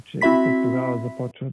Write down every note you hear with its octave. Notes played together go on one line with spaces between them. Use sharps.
C4 E4 F#4 E5 B5 B6